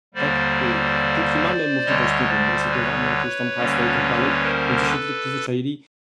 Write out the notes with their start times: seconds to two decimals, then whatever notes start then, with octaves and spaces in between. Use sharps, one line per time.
0.14 D#2 D3 G3 A#3 C5 D5
1.85 D2 D3 G3 C#5 D#5
2.28 C5 D5
2.70 B4 C#5
3.56 D2 D3 G3 A#3 C#4
4.42 A#4 C5
4.85 A4 B4